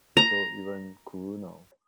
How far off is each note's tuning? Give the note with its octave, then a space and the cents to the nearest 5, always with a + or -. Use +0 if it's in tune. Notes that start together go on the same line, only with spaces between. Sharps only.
A#5 +5